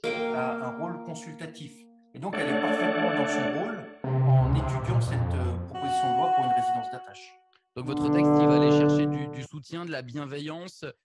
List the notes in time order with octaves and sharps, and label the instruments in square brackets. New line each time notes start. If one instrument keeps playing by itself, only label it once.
[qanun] A#3 F5 G5
[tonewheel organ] A3 D4 A4 C#5 D5 F#5
[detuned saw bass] C3
C3
C#2
C3
A#2
F2
[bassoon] F#4
[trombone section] B1 D3